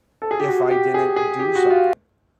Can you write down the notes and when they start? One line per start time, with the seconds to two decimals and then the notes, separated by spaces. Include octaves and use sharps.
0.22 A4
0.31 G#4
0.40 G4
0.48 F#4
0.71 G4
0.94 G#4
1.16 G#4
1.39 G4
1.55 F#4
1.70 F4